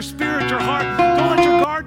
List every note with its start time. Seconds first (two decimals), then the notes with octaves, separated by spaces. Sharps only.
0.21 B2
0.40 B2
0.60 B2
0.80 B2
0.99 F4
1.18 C#3
1.38 F4